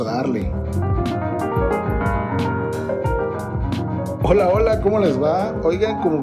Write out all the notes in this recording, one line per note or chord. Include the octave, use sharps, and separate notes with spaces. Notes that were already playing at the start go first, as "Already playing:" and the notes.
Already playing: G2
D#3
G3
C4
C2
G3
F4
C3 G4
F2 F4
G#2 F4
D#4
G#1
F4
A#3 G4
A#4
F2 C#5
G#3 G#4
D#2
G2
G#3
C#3 A#4
D#2 A#4
D#2
D#2
C2 C5
D#3 A#4
C#2 G4
C#2
D#4
C#3
D#3 F4
D#4
F2 C#5
F2 C#5
C#4
G#2 F5
G#1
C3
D#3
G3 D#5
C#5
G3 A#4
D#3 C5
C#5
D#2
G#3
G#3
C#3 G#5
A#3 G5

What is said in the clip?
a darle. Hola, hola, ¿cómo les va? Oigan, como